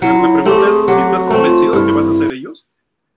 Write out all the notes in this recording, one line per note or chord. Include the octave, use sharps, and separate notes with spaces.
F#3 E4
F4
E4
A3 C4 G4
G4
G#4
F#3 G4
F#4
A3 C4
F4
G2 E4